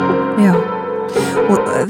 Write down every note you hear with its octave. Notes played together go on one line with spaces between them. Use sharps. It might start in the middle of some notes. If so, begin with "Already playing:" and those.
Already playing: G#1 F#2 C#3 A#4 C5
A4 B4
G#1 F#2 C#3 G#4 A#4
A4 B4
A#4 C5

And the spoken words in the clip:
sko. já. Og uh,